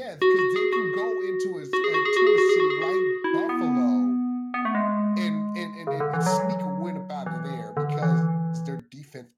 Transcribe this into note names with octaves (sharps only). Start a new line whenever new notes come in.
F#4
F#4
G#4
F#4
F#4
G#4
F#4
G#4
F#4
G#4
F#4
G#4
F#4
G#4
F#4
E4
B3
B3
A3
G#3
C#3
D3
E3
F#3
E3
D3
E3